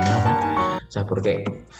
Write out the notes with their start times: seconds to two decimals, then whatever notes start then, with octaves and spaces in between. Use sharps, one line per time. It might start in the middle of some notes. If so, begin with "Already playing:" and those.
Already playing: G3 F#5
0.10 G2
0.25 A#3 A5
0.41 D#3 G#5
0.57 F#3 C#6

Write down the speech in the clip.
menos mal. O sea, porque